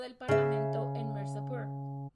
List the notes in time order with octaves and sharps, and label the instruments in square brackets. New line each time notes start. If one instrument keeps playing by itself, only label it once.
[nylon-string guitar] C#3 E5